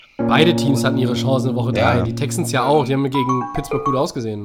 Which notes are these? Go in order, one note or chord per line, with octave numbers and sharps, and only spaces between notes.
A#2 C#4
B5
C#6
D4
F5
A4
C#6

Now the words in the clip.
Beide Teams hatten ihre Chance in Woche Ja. 3. Die Texans ja auch. Die haben gegen Pittsburgh gut ausgesehen.